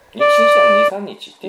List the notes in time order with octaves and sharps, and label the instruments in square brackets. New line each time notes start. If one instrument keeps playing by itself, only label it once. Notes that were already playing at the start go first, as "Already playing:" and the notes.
[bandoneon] D5